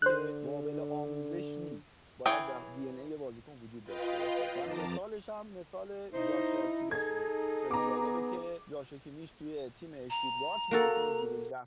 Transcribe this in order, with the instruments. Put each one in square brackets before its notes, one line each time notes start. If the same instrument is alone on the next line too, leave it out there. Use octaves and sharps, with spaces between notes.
[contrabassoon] D3 [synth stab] C5 F#6
[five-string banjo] E3 G#4 C#5 G5
[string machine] F4 B4 D#5 F5 G5
F2 A5 A#5 D6
[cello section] D#4 [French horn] E4 [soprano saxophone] C5
[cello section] D#4 [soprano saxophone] G#4 [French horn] A4 [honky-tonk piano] G#6
[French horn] B3 [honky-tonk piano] A#5 D6
[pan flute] A#5
[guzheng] A#3 F#4 A4